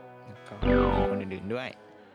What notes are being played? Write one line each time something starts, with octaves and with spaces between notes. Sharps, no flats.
F#1 G3 B3